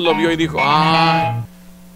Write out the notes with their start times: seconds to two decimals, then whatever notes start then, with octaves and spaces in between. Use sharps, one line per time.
0.05 G#5
0.10 G#3 F#5 A#5
0.26 D#2
0.43 D#2
0.58 C#2 F#5 A#5
0.70 F#5 A#5
0.74 E3
0.82 F#5 A#5
0.90 E3 E5 G#5
1.06 D#4
1.22 A#2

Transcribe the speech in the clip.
lo vio y dijo, ay,